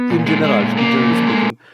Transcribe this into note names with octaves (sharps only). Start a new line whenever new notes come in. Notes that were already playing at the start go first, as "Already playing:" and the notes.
Already playing: B3
A#2
G#3
G#3
A#2
C#3 A#3
C#3
F3
G#3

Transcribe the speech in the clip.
în general, știi, generally speaking,